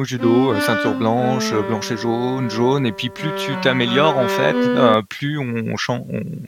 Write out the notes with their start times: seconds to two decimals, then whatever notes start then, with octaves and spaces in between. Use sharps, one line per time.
0.20 C4
0.53 D4
0.87 C4
1.20 A3
1.52 G3
1.87 G3
3.19 G3
3.52 F#3
3.86 G3
4.19 G3
4.52 B3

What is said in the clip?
au judo, euh, ceinture blanche, euh, blanche et jaune, jaune, et puis plus tu t'améliores en fait, plus on, on,